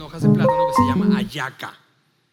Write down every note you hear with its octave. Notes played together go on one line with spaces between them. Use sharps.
B2 D3 G#3
C5 A#5
G2 B3 A#5 C6
F#3 G#3